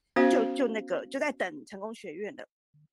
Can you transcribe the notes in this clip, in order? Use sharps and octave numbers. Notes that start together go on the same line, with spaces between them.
B3 C#4 F#4 C5 F5